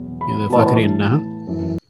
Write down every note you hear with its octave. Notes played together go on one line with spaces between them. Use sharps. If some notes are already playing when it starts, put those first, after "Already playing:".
Already playing: E2 B2 F#3
B5
A2 E3 A5
F#2 E3